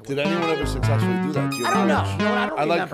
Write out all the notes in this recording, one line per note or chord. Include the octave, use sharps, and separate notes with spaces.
G3
G#4
G#1
A2
F#3
C#3
D#6
G3
G2
G#3